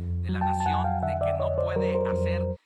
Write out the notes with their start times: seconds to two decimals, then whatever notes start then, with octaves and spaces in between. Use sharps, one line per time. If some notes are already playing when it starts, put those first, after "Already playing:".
Already playing: F2
0.29 F#3
0.41 G5 A5
0.60 A5
0.66 F2 F#5 G#5
0.84 F5 G5
1.02 D3 E5 F#5
1.21 D5 E5
1.40 F2 C#5 D#5
1.58 C5 D5
1.76 F#3 A#4 C5
1.95 A#4 C5
2.13 F2